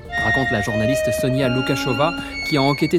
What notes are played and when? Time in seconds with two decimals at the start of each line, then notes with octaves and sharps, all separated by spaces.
0.10 F5 A#6
0.68 D#5
1.40 C#4 F6
2.32 C#7